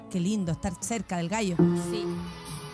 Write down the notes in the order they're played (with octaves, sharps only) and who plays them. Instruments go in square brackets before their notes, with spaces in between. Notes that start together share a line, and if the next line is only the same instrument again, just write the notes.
[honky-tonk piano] F3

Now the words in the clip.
Qué lindo estar cerca del gallo. Sí.